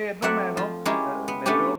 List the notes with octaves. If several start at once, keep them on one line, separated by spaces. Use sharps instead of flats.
F#3 A3 C4 D5 E5 F#5
F3 F4
G#3 C#4 E4 F4 G4 A#4
B3
A3 B3 C#4 D4 G4